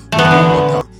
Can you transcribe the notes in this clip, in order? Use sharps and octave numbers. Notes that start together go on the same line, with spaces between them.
A3
B3
E3
D3